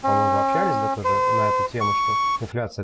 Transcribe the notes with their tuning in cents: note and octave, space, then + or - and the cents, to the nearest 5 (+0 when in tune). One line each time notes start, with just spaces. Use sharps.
C#4 -40
C5 -35
C#6 +10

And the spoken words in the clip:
по-моему, вы общались да, тоже на эту тему, что инфляция–